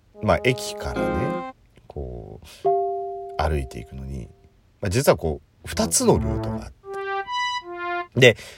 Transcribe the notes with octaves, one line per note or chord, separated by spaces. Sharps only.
G#3
G#1 F3 C4 C5
G4 F5
E2
A2
G4
B5
F4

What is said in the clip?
まあ駅からねこう歩いていくのに、まあ、実はこう2つのルートがあって で